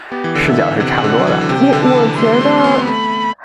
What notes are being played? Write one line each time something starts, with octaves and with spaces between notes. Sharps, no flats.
B3 G4
E3
D3
E5
C3 F#5
D3
F#3
E3
D3
C3 G5
D3
A5
E3
A3 C6
C4
B3
A3 B5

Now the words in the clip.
视角是差不多的。我我觉得，